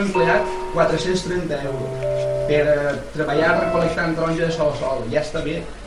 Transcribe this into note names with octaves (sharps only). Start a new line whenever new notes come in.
F#4 A#5 E7
C3
D5
A#1 F2 F4 E5